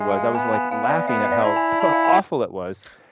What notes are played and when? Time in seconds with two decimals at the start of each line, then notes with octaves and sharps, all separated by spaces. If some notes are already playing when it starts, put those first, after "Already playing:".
Already playing: G#3 E5 G#5
0.11 F5
0.35 B3 G#5
0.53 G#5
0.71 B3 F5
0.89 D5
1.08 B3 E5
1.24 E5
1.32 D5
1.44 E4 A5
1.56 G#5
1.80 E4 A5
1.93 F5
2.04 G#5